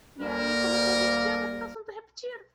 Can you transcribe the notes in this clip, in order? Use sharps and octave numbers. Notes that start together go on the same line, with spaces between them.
D2 G3 A#3 A#4